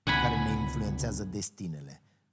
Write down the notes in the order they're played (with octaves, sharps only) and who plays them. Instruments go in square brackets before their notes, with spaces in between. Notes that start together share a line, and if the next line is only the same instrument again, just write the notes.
[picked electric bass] C#2 B2 D3 [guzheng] F#5 G#5 B5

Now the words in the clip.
care ne influențează destinele.